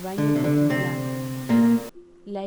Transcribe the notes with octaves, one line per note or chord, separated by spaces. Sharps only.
D3
C3
D3
C3 C4
A#2 A#3